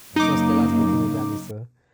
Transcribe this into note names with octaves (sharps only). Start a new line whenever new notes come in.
F#2 C#3 A#3 D#4 D6